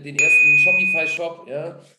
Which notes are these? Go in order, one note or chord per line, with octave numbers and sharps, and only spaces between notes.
D#7